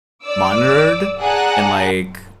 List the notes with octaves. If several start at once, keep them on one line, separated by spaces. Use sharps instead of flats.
D5 D6 E6
G#4 D5 F#5 A5 A#5 F#6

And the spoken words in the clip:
monitored and like